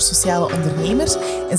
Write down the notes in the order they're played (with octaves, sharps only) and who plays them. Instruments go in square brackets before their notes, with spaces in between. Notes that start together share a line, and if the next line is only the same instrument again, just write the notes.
[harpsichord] C#4 D4 G4 G#4 C5 C#5
C#3 F#3
F#3 G3 B3 C#4 G4
C#4 D4 E4 F#4 G#4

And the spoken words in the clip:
sociale ondernemers, en